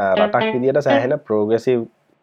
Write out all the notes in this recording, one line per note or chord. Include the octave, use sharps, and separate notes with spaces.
G#3
A3
C#4